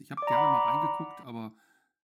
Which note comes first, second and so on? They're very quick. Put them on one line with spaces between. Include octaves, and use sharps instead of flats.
D6 D5 A#5 B5 F#5